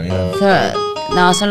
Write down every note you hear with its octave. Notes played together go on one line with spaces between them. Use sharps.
F#2
G4
G2
G#4
D#4
G#4
C#6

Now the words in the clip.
vieja, ¿no? No, son